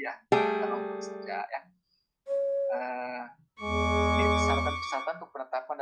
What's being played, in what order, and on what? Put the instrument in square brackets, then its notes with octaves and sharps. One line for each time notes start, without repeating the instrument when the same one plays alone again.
[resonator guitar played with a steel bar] G3 A3 G#4 G5
[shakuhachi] C#5
[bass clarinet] E2 [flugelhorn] G#3 [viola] C#6 D6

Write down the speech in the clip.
ya kita nonton saja ya. Uh, ini persyaratan-persyaratan untuk penetapan